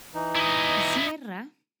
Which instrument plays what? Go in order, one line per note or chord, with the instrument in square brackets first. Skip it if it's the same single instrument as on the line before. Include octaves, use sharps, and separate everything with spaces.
[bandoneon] E3 D#4
[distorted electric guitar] E4 D#5